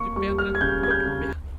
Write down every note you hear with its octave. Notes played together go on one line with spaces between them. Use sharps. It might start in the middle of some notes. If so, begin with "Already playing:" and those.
Already playing: A#3 C#6
G3 C#6
F6
G#6
C#3 G6
G#6
G6
C#3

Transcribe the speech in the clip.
de pedra, uma caverna,